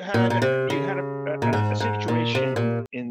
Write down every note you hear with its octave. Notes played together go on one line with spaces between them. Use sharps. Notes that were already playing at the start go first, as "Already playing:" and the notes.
A#2
A#2
C3
C#3
A#2
G#2
G#2
A#2
C3
A#2